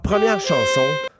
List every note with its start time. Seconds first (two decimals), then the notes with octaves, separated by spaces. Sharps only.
0.11 G4
0.46 C5